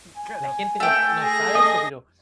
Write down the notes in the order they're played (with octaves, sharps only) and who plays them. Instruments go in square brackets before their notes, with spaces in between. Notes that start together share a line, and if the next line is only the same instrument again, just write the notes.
[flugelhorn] G#5
[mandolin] A3 G5
[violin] G#4 A#6 [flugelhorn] A4
[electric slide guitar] D#5